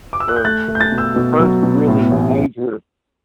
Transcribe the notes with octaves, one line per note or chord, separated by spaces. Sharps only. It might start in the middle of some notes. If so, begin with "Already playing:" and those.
D6
E6
F#6
G6
A3 F#6 A6
A3
G6
F#6 A6
B2
E6 G6
B2
F#3
B2
A2
A1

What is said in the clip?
the the first really major